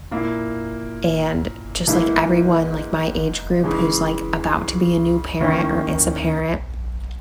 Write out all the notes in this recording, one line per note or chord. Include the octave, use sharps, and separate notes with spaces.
A#2 A#3 E4
G#2 E3 A#3 E4
C#3 E3 G#3
D#3 A#3 C#4 E4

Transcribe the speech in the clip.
and just like everyone like my age group who's like about to be a new parent or is a parent